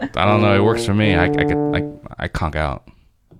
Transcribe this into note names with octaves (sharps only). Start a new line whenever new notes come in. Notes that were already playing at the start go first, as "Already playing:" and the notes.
A#2
D3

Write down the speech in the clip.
I don't know, it works for me. I I get I I conk out.